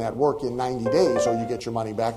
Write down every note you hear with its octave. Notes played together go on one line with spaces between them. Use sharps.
C5
B4
C5
D5
F5